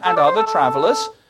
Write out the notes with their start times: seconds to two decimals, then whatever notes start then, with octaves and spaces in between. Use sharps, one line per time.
0.07 A4
0.17 D5
0.27 C5
0.37 A4
0.47 A4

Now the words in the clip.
and other travelers,